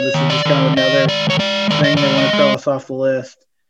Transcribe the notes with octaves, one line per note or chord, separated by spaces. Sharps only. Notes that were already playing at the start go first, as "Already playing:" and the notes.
Already playing: C#5
D#3
D5
D#3
D#3 D#5
G#3 D5
C#5
G#3 D5
D#3 D5
D#5
D5
G#3
D#5
G#3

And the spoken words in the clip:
this is just kind of another thing they want to cross off the list.